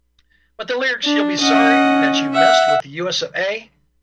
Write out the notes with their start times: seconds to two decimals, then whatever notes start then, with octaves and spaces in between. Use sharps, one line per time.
1.04 D4
1.40 C#4 D#5 F#5
2.33 E5 F#5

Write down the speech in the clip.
But the lyrics, you'll be sorry that you messed with the US of A,